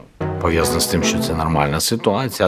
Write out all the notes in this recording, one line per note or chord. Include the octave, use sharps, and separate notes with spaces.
F#2 D#3 F#3
B2 G#3 B3
C3 E3 A3